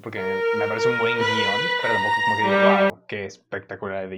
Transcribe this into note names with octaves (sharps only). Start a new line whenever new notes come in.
A#4
A#4
B4
A#5
G3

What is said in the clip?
porque me parece un buen guion, pero tampoco como que digo, wow, qué espectacular de